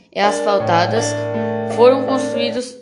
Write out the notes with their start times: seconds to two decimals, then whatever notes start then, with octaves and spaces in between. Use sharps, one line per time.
0.22 D4 A#4
0.60 A2 C#5
0.96 D4 A#4
1.34 A3
1.70 D4
2.08 D4 A#4
2.34 C#5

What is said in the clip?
e asfaltadas, foram construídos